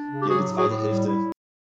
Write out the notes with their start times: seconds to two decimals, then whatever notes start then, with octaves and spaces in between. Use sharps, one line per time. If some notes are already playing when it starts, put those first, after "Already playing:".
Already playing: D4
0.08 C#3
0.21 G4
0.28 F#3 F#4 G#4
0.48 A2
0.57 F#4 G#4
0.67 A2
0.86 G3
1.06 E4